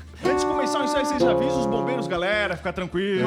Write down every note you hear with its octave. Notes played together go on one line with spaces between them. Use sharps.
D4 F#4
C#3 F3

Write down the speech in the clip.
Antes de começar o ensaio, vocês avisam os bombeiros, galera, ficar tranquilo.